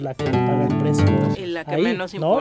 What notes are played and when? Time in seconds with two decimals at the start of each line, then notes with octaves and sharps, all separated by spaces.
0.19 D3
0.26 C3
0.33 B2 G3
0.51 D4
0.70 A2 D3
0.88 D3
0.98 G2
1.07 A2 G3